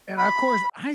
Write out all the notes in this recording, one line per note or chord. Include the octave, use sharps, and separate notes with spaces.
B5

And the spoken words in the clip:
And of course, I